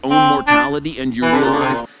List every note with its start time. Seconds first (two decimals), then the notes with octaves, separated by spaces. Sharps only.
0.10 C4
0.48 D4
1.23 E3
1.32 D3
1.42 A#2
1.51 D3
1.60 C3
1.70 A#2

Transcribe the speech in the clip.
own mortality and you realize,